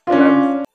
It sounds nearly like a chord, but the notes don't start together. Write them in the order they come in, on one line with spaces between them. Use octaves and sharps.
F4 D4 C#4